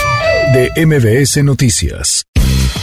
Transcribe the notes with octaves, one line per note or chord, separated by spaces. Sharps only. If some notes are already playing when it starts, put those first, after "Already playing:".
Already playing: D5
E5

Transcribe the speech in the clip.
de MBS Noticias.